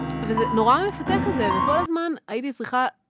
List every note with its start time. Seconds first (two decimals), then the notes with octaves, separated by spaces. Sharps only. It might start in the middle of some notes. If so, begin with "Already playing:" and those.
Already playing: C#2 C3 D#3
0.37 B5
1.06 F#1 E2 C3
1.41 A#5
1.50 C6
1.59 C#6
1.67 D6